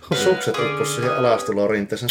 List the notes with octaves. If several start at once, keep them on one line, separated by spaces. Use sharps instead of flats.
G#3 B4 F5 F#5 F6
D3 C#4 G#4 D5 C6
G4 B4 G#5 D#6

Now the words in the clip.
Sukset uppus siihen alastulorinteeseen.